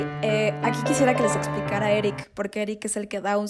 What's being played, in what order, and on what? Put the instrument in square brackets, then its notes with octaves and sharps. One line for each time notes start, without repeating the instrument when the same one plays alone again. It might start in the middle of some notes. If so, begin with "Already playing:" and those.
Already playing: [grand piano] D3
D3
D3 B3 B4
C4 C5
D3
D5
C5
D4 D5
D2
C3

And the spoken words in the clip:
eh, aquí quisiera que les explicara a Eric, porque Eric es el que da un